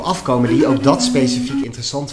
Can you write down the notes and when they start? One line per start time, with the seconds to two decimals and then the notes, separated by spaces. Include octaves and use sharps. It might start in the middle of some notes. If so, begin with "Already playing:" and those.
0.47 E4
0.59 D#4
0.69 C#4
0.80 C#4
0.98 B3
1.48 C#4